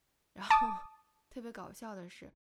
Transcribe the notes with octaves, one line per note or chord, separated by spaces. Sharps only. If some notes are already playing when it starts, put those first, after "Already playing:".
A5 D6 D#6